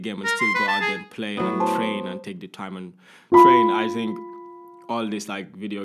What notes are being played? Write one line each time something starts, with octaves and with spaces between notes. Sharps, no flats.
A#4
C6
B4
A5
G#4
A2 F#3 B3
C5 A5
F4 B5